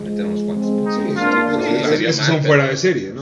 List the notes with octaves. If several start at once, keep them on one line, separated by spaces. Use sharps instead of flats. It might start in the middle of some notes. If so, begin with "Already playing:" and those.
Already playing: F3 G#3
G#3 C4
D#4
A#3 D4 F4
A#3 D4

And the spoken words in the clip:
meter unos cuantos puntos. Sí, o sí, sí, esos- mal, son fuera de serie, ¿no?